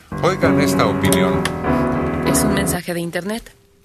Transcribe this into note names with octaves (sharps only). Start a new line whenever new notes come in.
G1
F#2 C#3 G3 C#4
G1
F#2 C#3 G3 C#4
E1
D2 C#3 E3 B3
E1
D2 C#3 E3 B3